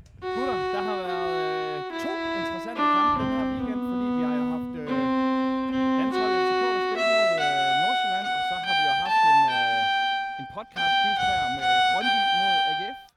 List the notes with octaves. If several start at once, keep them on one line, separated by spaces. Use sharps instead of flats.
F#4
F#4
E4
D4
C4
B3
C4
C4
F#4
E5
F#5
F#5
G5
A5
G5
G5
F#5
F#5
G5